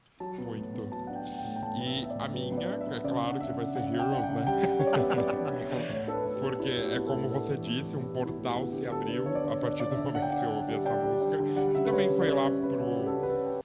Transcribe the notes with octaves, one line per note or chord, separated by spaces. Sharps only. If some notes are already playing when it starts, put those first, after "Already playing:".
F#3 A5
B3
A2
B3
F#3 A5
D4 F#5
G5
A2
G5
A2
G5
A2 A5
B3
E5
B3
E5
D5
A2
F#3 B4
B3
D5
D4
E5
B3
C#3 D5
D4
F#5
C#3 E5
C#3
C#3 F#5
C#3
G5
D4 F#5
G5
C#3
G3 G5
G3
F#5
G3 C#5
D5
E5
B3
B3 D5
D4
B3
D4
A2 C#5
D4 A4
B4
A2
G4
B3
D4 E4
A2 G4
F#4
B3
A4
A2
D4 A4
E3
B3
A2
B3 G4
B3
E4
A2 G4
F#4
B3
D3 G4
G4
D3 A4
D4 B4
D3 C#5
D5
D3 C#5
D4
D5
D4 D5
E5
D3
D4 F#5
G5
D4 F#5
D3
G3
D4 G5
G3
D4
D3
G3 F#5
C#3 E5
B4
G3 C#5
C#3
D5
C#4 C#5
C#4 C#5
C#3 B4
C#3 F#4
C#3 G4
A4
G4
C#3
B4
C#4
G5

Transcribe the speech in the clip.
Muito. E a minha, é claro que vai ser Heroes, né? Porque é como você disse, um portal se abriu a partir do momento que eu ouvi essa música, que também foi lá pro